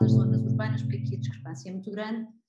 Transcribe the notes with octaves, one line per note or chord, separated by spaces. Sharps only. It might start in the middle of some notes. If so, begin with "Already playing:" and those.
A2 C3